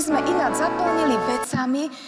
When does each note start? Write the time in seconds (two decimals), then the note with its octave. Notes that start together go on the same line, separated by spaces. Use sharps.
0.09 B2 A3 C#4 D4
0.48 C#4 E4
0.85 A4 C#5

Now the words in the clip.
sme ináč zaplnili vecami,